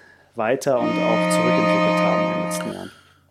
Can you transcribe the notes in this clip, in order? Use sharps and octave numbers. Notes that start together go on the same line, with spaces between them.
F3 D#4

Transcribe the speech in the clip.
weiter und auch zurückentwickelt haben in den letzten Jahren.